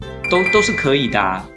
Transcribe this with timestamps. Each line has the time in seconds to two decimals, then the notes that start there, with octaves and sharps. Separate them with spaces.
0.24 D7
0.35 B6
0.46 D7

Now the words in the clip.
都都是可以的啊。